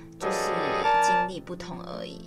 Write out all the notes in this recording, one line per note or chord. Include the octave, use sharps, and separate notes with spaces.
G2 F#3 G3 G#4 A4 D#5
A#4 D5 G#5 A5